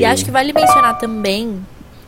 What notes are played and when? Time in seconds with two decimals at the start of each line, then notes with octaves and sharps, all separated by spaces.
0.56 D#5
0.62 F#5
0.69 D6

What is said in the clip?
E acho que vale mencionar também